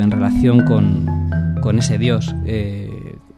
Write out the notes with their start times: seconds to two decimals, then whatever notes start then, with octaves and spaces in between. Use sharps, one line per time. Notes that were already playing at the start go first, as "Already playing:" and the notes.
Already playing: G#3
0.12 B3
0.36 B3
0.59 D#3
0.84 F2
1.08 F2
1.32 E3
1.57 C3
1.80 E3
2.05 E3
2.28 E2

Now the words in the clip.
en relación con, ese Dios eh,